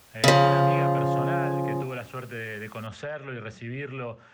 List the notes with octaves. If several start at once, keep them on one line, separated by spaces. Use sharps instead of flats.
C#3 F3